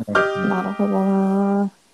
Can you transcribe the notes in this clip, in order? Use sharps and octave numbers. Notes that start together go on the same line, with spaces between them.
G4 D#5 D6 F6 G6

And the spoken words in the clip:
うんうん。なるほどな。